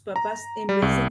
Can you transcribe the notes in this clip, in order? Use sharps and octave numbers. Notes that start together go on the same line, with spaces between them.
A#5
G3
C2